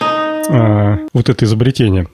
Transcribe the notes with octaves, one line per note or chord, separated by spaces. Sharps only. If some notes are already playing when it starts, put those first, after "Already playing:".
D#4